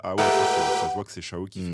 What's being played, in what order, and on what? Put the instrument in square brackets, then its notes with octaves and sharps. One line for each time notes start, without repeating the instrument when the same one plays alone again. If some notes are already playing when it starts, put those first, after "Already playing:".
[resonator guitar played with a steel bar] A#2 G#3 A3 [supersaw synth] G4 B4 G5 [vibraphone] F#5